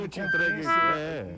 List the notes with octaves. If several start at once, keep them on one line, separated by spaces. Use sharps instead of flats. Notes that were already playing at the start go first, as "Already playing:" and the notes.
G6
E4